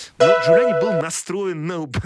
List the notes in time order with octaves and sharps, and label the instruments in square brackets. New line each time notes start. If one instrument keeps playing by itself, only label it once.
[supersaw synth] B4 E5